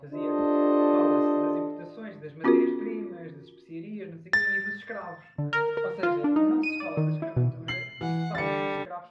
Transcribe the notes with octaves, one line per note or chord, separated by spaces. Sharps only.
D4 F4 G4 A4 C5 D#5
B3 C#4 F4 F#4 G#4 A#4
A6
D3
A#4
A#4
F4
D4
D#4
D#7
D5
D#3
E4
B2
C7 F#7
E3 F#5
D3 G3 A6 C#7